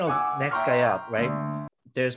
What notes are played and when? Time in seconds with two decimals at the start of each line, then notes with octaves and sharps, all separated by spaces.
0.07 F#5 G#5 D6 E6
0.51 E5 G5 A#5 C6 C#6 F6
1.18 D2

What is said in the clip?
of next guy up, right? There's